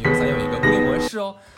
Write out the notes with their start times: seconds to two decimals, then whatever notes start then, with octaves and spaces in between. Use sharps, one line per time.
0.04 D#2 D#3 G#3 B3 B6
0.63 D#2 D#3 G#3 B3 A#6